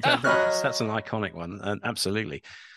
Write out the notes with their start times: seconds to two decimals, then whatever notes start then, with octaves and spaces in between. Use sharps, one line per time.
0.24 F#3 D#5 B5 C#6 F6 F#6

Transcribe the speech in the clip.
I think that's an iconic one, and absolutely.